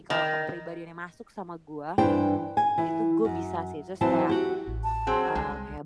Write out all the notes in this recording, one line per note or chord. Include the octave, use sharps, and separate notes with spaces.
D#3
G2 E3 D4 C5 G5
G#5
E3
F#2
E3 F#3 C4 A5
F#4 G4
A1
A5
F#3 C4 G#4
C2 G#3